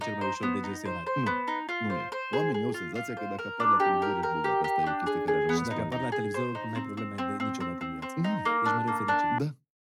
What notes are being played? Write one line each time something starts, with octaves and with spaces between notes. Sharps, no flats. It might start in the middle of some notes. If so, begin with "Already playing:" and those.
D#4
C5
B3
D#4
C5
C5
B3
D#4
F4
C5
C5
G#4
G#4
F4
F4
C5
A#4
D4
G4
A#4
A#4
G4
G4
D4
G#4
G#4
B3
D#4
D#4
G#4
C5
D#4
C4
C4
C4
C4
C4
C4
C4
D#4
A#3
D4
A#3
D4